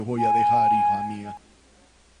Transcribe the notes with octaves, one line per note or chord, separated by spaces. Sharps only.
G#5